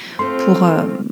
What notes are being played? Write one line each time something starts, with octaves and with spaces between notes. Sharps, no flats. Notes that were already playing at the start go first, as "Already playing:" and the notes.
A3 C4 F4 C5 C6